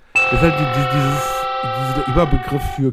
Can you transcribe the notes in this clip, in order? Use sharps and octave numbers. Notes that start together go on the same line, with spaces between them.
F#4 G4 C5 E6 E7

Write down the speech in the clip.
ist halt die, die, dieses, dieser Überbegriff für